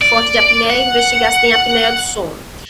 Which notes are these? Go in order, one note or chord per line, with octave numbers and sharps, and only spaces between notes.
D5
F#5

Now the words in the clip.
forte de apneia, investigar se tem apneia do sono.